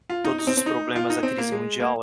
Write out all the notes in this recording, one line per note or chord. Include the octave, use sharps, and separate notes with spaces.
F4
D#4
D#4
C4
C4
D#4
F4
D#4
C4
A#3
G#3
A#3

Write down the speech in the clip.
todos os problemas da crise mundial